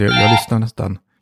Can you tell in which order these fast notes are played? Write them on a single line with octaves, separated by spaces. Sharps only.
F6 G5 A5 F5 A#5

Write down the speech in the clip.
Jag, jag lyssnar nästan,